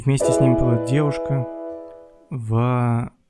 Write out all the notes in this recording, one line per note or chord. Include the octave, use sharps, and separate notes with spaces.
E4 G#4 B4 D5 D#5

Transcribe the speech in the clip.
вместе с ними плывет девушка в